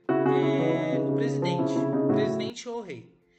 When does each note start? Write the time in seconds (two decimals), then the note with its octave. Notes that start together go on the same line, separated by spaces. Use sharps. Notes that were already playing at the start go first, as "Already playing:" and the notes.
0.09 C#3 E4 F#4
0.25 C#3 F#4 G#4
0.42 C#3 E4
0.58 E3 D#4
0.69 E4
0.75 E3
0.80 D#4
0.92 C#3
1.09 C#3
1.26 C#3
1.42 F3
1.59 C#3 E4
1.76 C#3 E4
1.93 C#3 D#4
2.09 A2 E4 F#4
2.26 A2